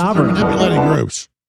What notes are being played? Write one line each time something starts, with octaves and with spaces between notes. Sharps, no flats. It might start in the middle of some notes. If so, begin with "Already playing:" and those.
A#1 D3 D4 E4 D#6 F6
G1 D#2
E4 A4 B4 D5 D#5 F#5
G#3 F4 F#4
C4 D4 E4 B4 F#5 A5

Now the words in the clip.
So they're manipulating groups.